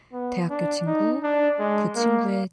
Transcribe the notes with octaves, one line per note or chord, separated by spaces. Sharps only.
B3
D4
D#4
D4
G#3
A#3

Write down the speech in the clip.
대학교 친구, 그 친구의